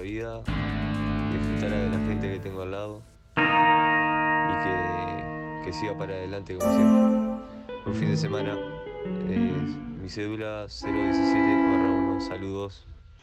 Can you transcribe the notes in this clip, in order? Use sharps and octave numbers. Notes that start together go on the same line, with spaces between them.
G#1 D2 D3
D#3 A#3 D#4
A3 C4 D5
B4
A2
D#3
G4
D4
B4
G#4
F#3
A#3
D3
E3 F3 C#4 E4